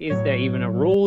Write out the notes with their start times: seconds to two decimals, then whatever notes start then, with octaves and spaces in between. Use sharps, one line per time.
0.10 A2 F#3 C#5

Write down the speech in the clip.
is there even a rule